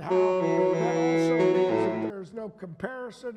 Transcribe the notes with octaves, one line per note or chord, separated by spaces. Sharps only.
F#3
E3
F#3
E3
F#3
F#3
A2